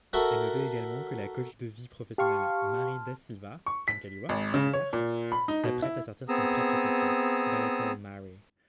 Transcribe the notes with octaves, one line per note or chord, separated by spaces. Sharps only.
F#4 A4 A#4 E5 F#5
G4 F5 A5 C6 C#6 F6
C#6
B6
G#1
C#3
C#5
A#2
B5
D#4
B2
E4
B3 C4 G#4 A#5 D#6 E6